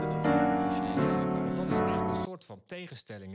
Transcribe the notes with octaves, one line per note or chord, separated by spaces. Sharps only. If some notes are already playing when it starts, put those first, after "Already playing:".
Already playing: D#3 G3 A#3 F#4
F#2 F#3 A#3 D4 F#4
D3 F#3 A3 C4
G2 F#3 A3 D#4 F#4